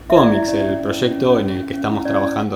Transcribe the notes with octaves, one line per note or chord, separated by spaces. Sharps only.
E5
E4 D5
E4
C#4 D5
C#4
C#4
C#4
C#4
C#4
C#4
C#4
C#4
E4
C#4 D5
C#4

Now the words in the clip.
Comics, el proyecto en el que estamos trabajando